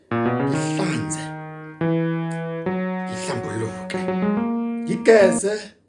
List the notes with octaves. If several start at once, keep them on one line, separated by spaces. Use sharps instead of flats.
A#2
B2
C#3
D#3
E3
F#3
F#3
F#3
G#3
A#3
A#3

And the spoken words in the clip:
ngihlanze ngihlambuluke ngigeze